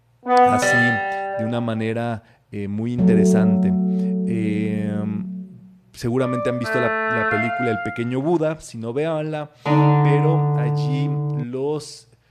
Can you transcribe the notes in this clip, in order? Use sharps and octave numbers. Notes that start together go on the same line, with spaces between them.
B3
G3
F#3 A3
D5
A3
F5
D3 D4 D#4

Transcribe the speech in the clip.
así, de una manera eh, muy interesante. seguramente han visto la, la, película El pequeño Buda, si no véanla, pero allí los